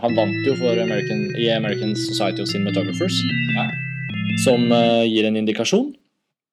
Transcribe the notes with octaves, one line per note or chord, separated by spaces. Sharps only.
A2 E3 E4
A#2 F3 F4
F#4
C3 D#3
C3 D#3
B2 F#4
E4
E4
B2
A2 F3
D4
A2 F3 C4
C4
B3
C3 E3 A#3
A3
C3 E3
A2 F3 G#3
A3
C3 F3 B3